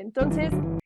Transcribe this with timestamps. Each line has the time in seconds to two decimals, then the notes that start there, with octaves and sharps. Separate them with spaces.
0.21 G1 G2 D3
0.31 E3
0.41 E3
0.52 D3 F#3
0.63 E3